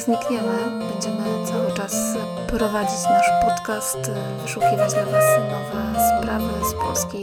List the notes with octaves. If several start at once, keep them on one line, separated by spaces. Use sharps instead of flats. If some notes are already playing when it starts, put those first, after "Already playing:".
Already playing: A#2
F5
C4
D5
A3
A#4
A3
F3
A3
F3 A4
F3
A#4
C5
D#4
A3 D5
F3
A#2
F4 D#5
F3 G5
C4 F5
F3
F4
C4
C3
D#3
D#3
C3 F5
D#5
A#3
D#5
C3
D#5
D3
D3
D2
A#3 F5
D2
F3
F2 C6
A#5
F3
D5